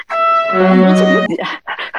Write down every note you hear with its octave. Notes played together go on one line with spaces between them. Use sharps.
E5
F#3
D#5